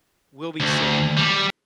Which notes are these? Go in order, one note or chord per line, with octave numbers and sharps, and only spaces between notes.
D2
G3